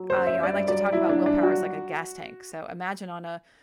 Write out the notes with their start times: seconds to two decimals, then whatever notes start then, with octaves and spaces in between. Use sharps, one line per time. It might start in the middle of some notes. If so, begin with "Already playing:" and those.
Already playing: F#3
0.10 C5
0.17 F#2
0.27 E5
0.43 G2 D5
0.68 F#3 D5
0.92 F#3 E4
1.09 D4
1.19 G2
1.26 D4
1.43 F#3 F#4